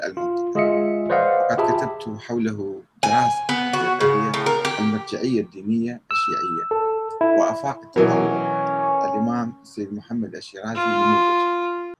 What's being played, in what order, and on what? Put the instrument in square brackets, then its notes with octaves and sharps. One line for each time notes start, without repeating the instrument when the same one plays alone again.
[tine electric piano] F4
G#3 F4 G#4 D#5 E5 C#7
B4 C5 D5 D#5 F5 F#5
F4 G4 G#4 E5 A5 B5
[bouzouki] G#5
B3
F#4
C#3
A2
A#4
G4
[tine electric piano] E6
A4
E4
[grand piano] B2 E3 F#3 [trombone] C#4 [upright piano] A#4
[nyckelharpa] F4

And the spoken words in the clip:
المنطقة. وقد كتبت حوله دراسة في الحقيقة هي المرجعية الدينية الشيعية وآفاق التطور. الإمام السيد محمد الشيرازي نموذجا.